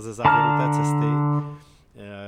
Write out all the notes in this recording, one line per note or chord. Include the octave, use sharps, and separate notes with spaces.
D3 A5 A#5 F6